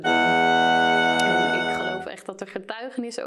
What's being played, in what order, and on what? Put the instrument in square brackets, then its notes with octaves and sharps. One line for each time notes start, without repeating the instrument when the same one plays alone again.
[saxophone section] E2 G#3 F#5